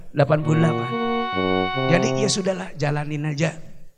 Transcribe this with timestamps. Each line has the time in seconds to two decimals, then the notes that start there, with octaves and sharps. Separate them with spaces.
0.44 A#2 F#4 F#5
0.88 A#3
1.33 F#2
1.75 C3